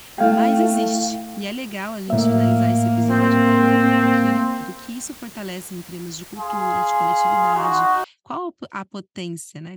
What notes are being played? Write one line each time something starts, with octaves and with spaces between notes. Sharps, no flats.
A3 E4 F5 G5
A2 A#3 E5
C4
G#4 F5 C6
D#4 F#4